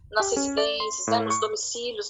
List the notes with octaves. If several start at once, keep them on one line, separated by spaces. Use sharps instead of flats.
G4
C#4
D5
C6
A2
C#6